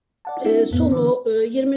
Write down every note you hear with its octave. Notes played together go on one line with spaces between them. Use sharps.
D5 F#5 A5
C4 D4 E4 F#4 E5
F2 A2 B3
D3 E3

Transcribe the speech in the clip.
e, sonu 20.